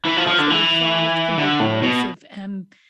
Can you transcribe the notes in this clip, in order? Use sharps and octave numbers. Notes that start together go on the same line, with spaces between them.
E3
F3
F3
D3
E3
D3
A2
B2